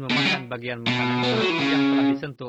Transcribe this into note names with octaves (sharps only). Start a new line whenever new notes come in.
B2
C#3
F#3
B2
B3
A3
F#3
E3
C#3